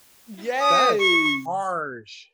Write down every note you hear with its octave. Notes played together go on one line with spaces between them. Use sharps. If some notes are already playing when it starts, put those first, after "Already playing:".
D#6
C#6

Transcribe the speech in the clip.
yes. Harsh.